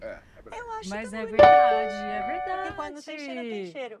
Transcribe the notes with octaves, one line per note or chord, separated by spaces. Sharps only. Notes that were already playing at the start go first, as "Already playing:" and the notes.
D5 F#5